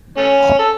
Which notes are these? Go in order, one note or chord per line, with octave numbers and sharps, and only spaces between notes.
A3 C#4
A4